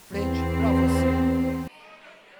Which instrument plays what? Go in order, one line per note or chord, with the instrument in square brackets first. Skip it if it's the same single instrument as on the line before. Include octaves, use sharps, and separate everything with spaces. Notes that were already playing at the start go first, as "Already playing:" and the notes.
[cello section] E2 C4 C5